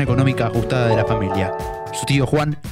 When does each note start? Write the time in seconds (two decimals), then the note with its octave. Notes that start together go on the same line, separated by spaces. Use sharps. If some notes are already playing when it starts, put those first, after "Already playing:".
0.07 G#2 E3 F#4 C#5
0.62 C#4 F#4 A4
0.90 D5 A5
1.12 D#6
1.30 E5 G5 A5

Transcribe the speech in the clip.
económica ajustada de la familia. Su tío Juan,